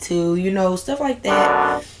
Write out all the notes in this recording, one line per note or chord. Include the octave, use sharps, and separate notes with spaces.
F#2 B2 D3 D4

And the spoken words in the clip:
too, you know, stuff like that.